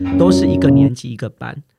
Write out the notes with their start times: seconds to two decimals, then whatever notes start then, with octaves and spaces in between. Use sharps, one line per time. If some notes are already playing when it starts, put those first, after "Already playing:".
Already playing: F#2
0.12 F#2
0.29 F#3
0.47 F#2
0.65 C#3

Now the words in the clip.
都是一个年级一个班，